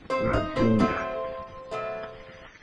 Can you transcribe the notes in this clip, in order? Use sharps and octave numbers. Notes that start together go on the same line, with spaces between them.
C4 C5
D#4 D#5
C4 C5
B2 F#3 A3 C4 C5
B2 F#3 A3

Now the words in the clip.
و دولت